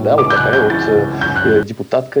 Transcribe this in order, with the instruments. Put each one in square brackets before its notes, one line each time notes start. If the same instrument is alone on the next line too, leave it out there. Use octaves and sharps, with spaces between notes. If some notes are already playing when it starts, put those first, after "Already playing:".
Already playing: [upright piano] A2
C#2 D6
G6
F#6
C#3
G6
E3 A6
C#2
F#2 G6
F#6
E3